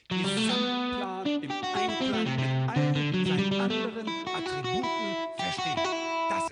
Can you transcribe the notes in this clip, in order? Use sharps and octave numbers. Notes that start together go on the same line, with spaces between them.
F#3
G3
A3
B3
D4
G4
F#4
F#4
E4
C4
A3
C3
C3
D3
D3
F#3
F#3
G3
G3
A3
E4
F#4
E4
F#4
F#4
E4
G4
F#4
E4
F#4
E4